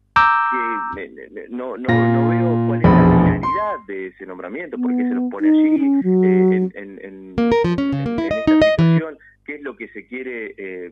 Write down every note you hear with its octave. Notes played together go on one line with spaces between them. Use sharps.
A#5 D6 E6 G6
A#2 F4 A#6
F1 A#1 E2 B2 F3 B5
C6
B3
D#4
C#4
F#3
A#3
A#4
F3
C#4
C#3
A#3
E4
D#5
D#4
D#5
E3